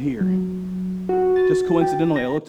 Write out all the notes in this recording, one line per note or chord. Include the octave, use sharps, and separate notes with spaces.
F#3
F#4
A6
G5
A#6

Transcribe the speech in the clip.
here. Just coincidentally, I looked